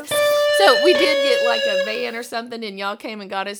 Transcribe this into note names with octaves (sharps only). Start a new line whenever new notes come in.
D5
C#5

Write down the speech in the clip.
knows. So we did get like a van or something, and y'all came and got us